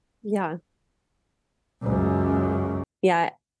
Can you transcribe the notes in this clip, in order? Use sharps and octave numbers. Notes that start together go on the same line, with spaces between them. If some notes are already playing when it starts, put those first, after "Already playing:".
C#2 F#2